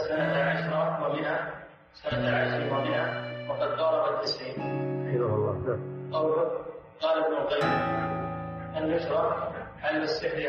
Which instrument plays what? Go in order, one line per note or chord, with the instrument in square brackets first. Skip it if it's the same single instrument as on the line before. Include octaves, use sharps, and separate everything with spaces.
[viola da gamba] E3
[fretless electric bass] B2 [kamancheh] D5
[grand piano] C#3 F#3 D#4 C#5 G#5 E7
[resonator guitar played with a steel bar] E2 C#4 [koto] A2 E5 [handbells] G5 D#6 A6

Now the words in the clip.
سنة عشر ومئة سنة عشر ومئة وقد قارب التسعين. رحمه الله. نعم. قوله قال ابن القيم. النشرة حل السحر